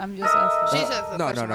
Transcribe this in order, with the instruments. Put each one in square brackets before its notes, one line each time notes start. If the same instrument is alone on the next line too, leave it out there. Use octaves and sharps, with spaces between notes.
[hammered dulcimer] A4 A#4 D#5 E5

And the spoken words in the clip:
I'm just asking. She Uh, took the no, question no, no.